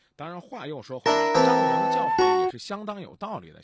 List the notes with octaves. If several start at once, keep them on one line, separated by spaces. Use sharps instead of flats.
D4 E4 A#4 A5
E3 C4 G4 A5
F#4 A#5 C#6